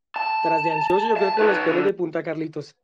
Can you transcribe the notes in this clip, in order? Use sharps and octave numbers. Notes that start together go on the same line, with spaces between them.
A5
A5
D#4 B4
D3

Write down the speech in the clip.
tras de ansioso, yo creo con los pelos de punta, Carlitos.